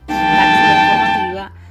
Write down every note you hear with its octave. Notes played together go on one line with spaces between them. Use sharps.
G5 A5